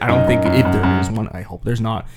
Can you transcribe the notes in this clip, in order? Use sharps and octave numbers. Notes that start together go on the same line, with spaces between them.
F#2 D#4
F#2
F#2
F#2
F#2